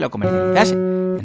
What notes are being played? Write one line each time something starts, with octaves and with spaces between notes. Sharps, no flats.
F#3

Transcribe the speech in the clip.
lo comercializase. En